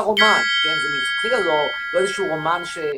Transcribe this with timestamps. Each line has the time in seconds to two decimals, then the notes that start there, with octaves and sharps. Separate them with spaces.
0.17 F6 G#6 B6 C#7 G7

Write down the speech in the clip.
רומן, כן? זה מלכתחילה לא, לא איזשהו רומן ש,